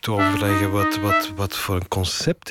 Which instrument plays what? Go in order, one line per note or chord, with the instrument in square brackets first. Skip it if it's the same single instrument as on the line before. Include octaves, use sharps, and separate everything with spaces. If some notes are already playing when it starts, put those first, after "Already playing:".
[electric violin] D4 [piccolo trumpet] E5
[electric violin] D#4 [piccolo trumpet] D#5
[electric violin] D#4 [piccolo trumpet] D#5
[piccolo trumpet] E5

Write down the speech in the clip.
te overleggen wat, wat, wat voor een concept